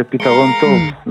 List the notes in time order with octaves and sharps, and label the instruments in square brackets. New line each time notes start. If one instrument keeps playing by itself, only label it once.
[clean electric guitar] G#3 A#4 [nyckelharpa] F5 A#5 [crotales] C#7 D7 G7